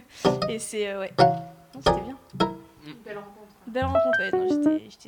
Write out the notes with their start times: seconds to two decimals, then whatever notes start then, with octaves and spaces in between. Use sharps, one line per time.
0.25 C3 B3 D4
0.42 D#5
1.19 E3 F#3 F5 F#5
1.86 F2 A#4 D5 G5 G#5 D#6
2.40 E4 A#4
3.82 F2
3.95 E5
4.13 G6
4.33 F#4
4.50 D4
4.66 D#4